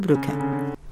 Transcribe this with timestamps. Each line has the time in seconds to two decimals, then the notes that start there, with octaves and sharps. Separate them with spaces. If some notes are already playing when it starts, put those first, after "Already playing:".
0.15 C#3
0.27 D3
0.40 C#3
0.52 D3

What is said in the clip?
Brücke.